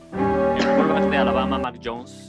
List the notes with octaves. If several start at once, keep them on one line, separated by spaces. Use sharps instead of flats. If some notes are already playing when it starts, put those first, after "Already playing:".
D#2 G3 C#4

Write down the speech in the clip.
el quarterback de Alabama, Mac Jones,